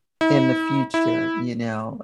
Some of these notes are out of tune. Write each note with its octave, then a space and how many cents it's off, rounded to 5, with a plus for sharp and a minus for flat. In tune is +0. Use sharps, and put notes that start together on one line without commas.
E4 -45
E4 -10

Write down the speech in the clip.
in the future, you know.